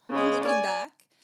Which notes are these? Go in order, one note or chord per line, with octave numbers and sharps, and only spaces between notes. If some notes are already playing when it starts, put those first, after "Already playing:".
C#3 G#3
D5 G#5